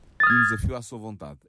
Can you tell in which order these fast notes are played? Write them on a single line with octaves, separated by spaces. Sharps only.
A6 D#6 F6 G#6